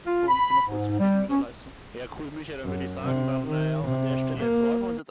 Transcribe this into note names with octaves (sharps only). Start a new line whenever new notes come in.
F4
B5
G#2
G3
C#4
F#2
C3
D#3
C3
A#3